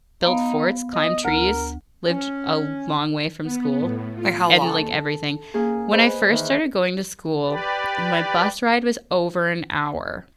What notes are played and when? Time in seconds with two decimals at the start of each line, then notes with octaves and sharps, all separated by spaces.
0.22 B3 D#4 F5
0.94 D#5
1.25 D2 A#4
2.08 C#4
3.42 B3
3.79 A2
4.15 F4
4.64 A4
5.54 A#3 C#4 G#4
5.92 G#4 B4 C5 D#5 D#6
6.29 D#3 E3
7.46 G4 B4 D5